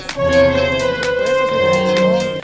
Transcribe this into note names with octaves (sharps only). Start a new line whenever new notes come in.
E2 C3 F3 C#5
C5
B4
C5
F#2 D#3 F#3 C5
C5